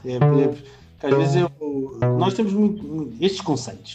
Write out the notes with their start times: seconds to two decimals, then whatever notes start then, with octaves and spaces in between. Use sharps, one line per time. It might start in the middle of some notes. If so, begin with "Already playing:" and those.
0.21 D3
1.11 C#3
2.02 B2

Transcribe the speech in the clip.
É, é, às vezes eu- nós temos muito, muito- estes conceitos.